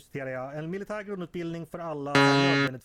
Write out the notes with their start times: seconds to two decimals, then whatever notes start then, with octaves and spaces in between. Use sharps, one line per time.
2.15 C#3